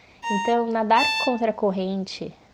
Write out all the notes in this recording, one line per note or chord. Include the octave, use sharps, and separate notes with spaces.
A#5
A5